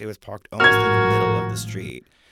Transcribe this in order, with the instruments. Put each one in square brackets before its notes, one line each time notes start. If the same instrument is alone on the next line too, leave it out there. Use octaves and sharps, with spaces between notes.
[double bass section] G#1 A2 F3 [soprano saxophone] F#4 [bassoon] A#4 [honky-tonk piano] F6 G#6